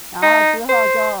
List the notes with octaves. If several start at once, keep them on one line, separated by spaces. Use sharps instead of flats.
D#4
C5